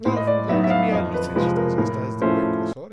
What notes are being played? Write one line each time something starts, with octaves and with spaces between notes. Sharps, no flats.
A2 C5
D#5
D5
F#3 B3 D#4 E5
E5
F5
F2 D#5
B4
C3 F3 G#3 B4
A#4
A2 A#4
F3 A3 C#4 E4 C5